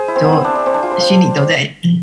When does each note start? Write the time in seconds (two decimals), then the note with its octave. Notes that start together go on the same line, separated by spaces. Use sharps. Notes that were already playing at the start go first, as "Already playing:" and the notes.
Already playing: G#4 C5
0.08 E4
0.16 C4
0.24 B3
0.33 C4
0.44 D4
0.55 D4
0.66 C4
0.74 D4
0.83 F4
0.91 C5
1.00 F5